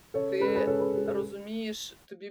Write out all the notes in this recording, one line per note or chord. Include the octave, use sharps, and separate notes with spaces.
C#3 A4 C#5
G#3 C#4 B4
A4
G#4 B4
C#3 A4 C#5
G#4 B4
G#3 C#4
A4